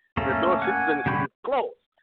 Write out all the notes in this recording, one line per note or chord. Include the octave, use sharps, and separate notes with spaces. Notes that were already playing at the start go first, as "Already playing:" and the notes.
A3 A#3 C#4 A4
F#5 G#5
D3 G3 G5 B5 C#6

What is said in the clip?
the dual citizenship clause.